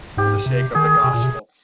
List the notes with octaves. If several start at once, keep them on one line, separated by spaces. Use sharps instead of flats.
G#2 G4
C3
D#3 G#4
C3
A#2
C3